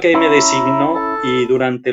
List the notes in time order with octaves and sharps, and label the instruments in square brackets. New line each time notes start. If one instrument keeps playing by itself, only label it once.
[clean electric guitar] C#4 E4 [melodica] E5 A#5
[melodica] A4